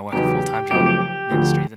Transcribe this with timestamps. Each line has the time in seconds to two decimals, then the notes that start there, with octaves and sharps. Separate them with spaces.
0.12 E2 C#3 F#3 B3 D#4 G4
0.71 F#2 C#3 F3 A3 C4 G4
0.86 G4
1.01 G4
1.30 D2 D3 F3 A3